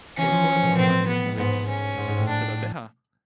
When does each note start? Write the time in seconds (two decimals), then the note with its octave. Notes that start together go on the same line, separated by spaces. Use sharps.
0.17 E3 C#4
0.31 F3
0.62 B2
0.71 A#2
0.77 A2 C4
1.07 B3
1.37 G#2 B3
1.68 C#4
1.97 G#2
2.08 G#2
2.17 A2
2.28 D4